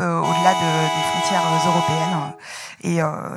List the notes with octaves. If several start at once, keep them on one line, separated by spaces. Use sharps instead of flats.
E4 G#4 F#5